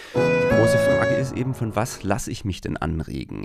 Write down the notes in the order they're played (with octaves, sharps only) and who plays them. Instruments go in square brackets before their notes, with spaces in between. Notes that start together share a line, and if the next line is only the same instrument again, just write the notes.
[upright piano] E1 E2 C#3 E3 [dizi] B4
[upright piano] A1 A2 E3 A3 E4 [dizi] C#5
[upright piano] F#2 C#3 A3 C#4